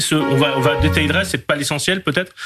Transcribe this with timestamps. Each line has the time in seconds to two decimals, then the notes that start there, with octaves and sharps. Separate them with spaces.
0.19 C#4 A#4
0.79 F2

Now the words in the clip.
Ce, on va on va détailler le reste, c'est pas l'essentiel peut-être.